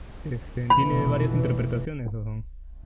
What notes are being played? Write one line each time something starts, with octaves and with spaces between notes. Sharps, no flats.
F1 B2 E3 B5